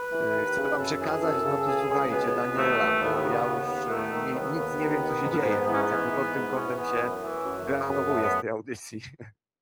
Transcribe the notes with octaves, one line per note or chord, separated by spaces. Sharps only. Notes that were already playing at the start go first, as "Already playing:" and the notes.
Already playing: B4
E3
D#2
C#3
F#2 A4
E3 G#4
F#2 A4
C#3 A4
C#2 G#4
C#2 G#4
B2 B3
B2
D#2 A3
E3
D#2 B3
B3
C#3
B3
D#2
D#2
D#3 A3
D#3
D#2 B3
D#2
D#3
D#3
G#2
G#2
E3 B3
C#4
B3
E3
G#2
G#2
E3 C#4
E3 B3
F#2 A3
E3
F#2
C#3
F#2 B3
F#2 A3
B3